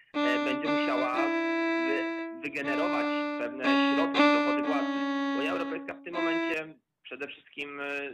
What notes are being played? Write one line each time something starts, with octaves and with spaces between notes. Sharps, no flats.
D4
D4
E4
D4
C#4
D4
C#4
E4